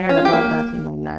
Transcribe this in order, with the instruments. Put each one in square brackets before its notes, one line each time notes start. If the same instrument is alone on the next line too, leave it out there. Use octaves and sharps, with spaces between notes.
[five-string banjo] C#4
F4
G4
A#3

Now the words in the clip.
heard about that in my